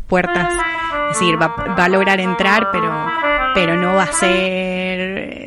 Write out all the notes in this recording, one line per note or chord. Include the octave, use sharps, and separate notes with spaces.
F4
F4
E4
E4
D4
A3
A#3
D4
A#3
C4
A#3
A#3
A3
G3
A3
A#3
E4
E4
D4
C4
D4
D4
E4
F4